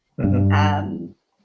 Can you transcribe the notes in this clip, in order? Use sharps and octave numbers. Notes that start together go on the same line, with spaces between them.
G2